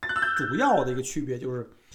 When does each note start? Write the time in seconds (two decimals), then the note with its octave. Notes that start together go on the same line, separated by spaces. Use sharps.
0.03 A6
0.09 F#6
0.16 E6
0.22 G6